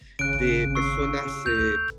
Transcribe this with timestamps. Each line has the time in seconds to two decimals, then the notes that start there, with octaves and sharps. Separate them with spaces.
0.19 G#1 C#3 F#6 D7
0.47 D7
0.75 C#6 E6 C7
1.46 D2 G6 F7